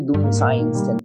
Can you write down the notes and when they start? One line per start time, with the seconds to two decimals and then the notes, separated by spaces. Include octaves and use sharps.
0.14 G2
0.24 G#2 A#3
0.41 A#3
0.47 A#2
0.58 D#3
0.69 B2
0.75 G3